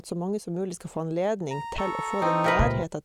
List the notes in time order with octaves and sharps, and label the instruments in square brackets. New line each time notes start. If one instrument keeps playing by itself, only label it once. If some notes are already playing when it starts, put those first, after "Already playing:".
[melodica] A#5
A4 A#5 C#6
[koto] C4 [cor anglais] D#4
[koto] C3 A#4 B4
[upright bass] C#2 A#2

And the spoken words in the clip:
at så mange som mulig skal få anledning til å få den nærheten